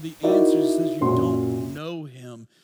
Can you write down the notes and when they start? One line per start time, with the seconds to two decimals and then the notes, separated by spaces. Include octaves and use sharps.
0.23 D#4 E4 F#4 A#4 D5 E5
1.01 F#2 A#2 F#4 C6